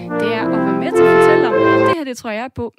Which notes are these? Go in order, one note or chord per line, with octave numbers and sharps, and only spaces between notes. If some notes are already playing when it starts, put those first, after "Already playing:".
Already playing: A#2 F3
A#3 D4
C3 F3 C4 E4
C3 F3 F4 A4
A2 E3 G3 A4 C5